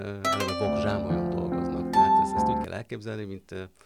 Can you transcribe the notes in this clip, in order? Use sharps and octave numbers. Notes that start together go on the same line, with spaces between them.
C4 E5
D5
C5
D5
D2
F3
C4
G3 A5
D2